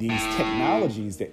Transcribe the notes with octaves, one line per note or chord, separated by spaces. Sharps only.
A2